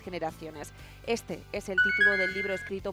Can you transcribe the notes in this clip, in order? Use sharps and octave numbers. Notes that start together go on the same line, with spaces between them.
F#6
C#7
G#6
C7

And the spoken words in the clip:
generaciones. Este es el título del libro escrito